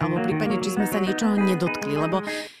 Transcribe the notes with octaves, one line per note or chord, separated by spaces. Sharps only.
D#3
F#3 A#3
D#3
F#3 A#3
F#3
B3 D#4
F#3
B3 D#4
B3
D#4 G#4 B4
B3
D#4 G#4 B4
G#3
D#4 G#4
G#3
D#4 G#4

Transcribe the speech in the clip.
alebo prípadne, či sme sa niečoho nedotkli, lebo